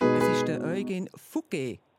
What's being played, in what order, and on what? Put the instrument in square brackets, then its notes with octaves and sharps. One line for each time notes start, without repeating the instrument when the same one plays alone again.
[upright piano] B2 G#3 D#4 F#4 [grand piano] G#4 B4
[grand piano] G#4 B4